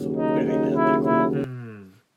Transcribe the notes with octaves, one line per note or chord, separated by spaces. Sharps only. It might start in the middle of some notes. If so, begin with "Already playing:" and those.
Already playing: D#2 C#3 F#3
D#4
D#4
E4
E4